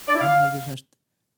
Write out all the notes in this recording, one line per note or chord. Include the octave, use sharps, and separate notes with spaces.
D5
E4
F5